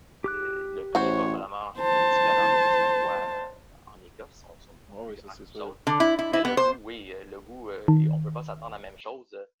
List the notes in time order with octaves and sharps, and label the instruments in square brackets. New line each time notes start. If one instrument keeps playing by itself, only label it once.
[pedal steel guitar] G4 D6 F#6
[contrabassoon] A1 [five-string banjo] F#4 C5 [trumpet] C#5
[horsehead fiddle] C5 A5
[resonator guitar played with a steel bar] D3
E4
E4
E4
B3
C5
[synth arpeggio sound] D#3